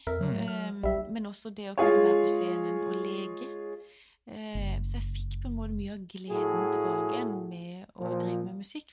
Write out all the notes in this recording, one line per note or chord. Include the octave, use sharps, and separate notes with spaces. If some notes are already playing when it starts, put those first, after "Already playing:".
F2 A#4 E5
F#3
F6
B1 G3 E5
G#3 F4 G#4 C#5
F#1
A2 F#4 G#4
A#2 F3